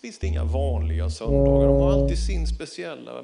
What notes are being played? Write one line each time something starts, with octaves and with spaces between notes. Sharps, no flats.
D#2
A1 C#3